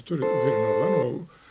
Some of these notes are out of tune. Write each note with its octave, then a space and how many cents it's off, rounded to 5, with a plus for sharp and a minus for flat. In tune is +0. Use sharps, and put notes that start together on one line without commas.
A4 +0 C5 +0